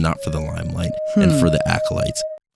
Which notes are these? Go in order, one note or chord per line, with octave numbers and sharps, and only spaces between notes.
C#5
D5
D#5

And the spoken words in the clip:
not for the limelight hmm. and for the acolytes.